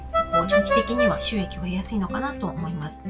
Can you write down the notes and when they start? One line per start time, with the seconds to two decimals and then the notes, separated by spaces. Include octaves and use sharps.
0.14 E5
0.33 E5
0.52 D5
0.71 C#5
0.98 D5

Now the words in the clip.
こう長期的には収益を得やすいのかなと思います。